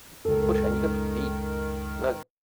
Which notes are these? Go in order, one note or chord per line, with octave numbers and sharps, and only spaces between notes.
C#2 F#2 D#3 A4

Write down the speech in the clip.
不成一个比例。那